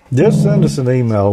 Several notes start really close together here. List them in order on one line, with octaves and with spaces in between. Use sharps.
G#3 D3 E3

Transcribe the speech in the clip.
Just send us an email.